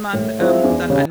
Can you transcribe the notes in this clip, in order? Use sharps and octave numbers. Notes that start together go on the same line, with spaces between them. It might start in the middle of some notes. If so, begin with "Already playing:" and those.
A2
F3 G#3 C4 E4
E2
C#3